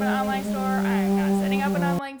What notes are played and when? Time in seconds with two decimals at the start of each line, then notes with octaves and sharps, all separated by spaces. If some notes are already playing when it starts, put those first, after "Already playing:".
Already playing: G#3
0.32 G3
0.43 G#3
0.55 G3
1.64 G3
1.74 F3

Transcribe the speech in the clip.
an online store. I'm not setting up an online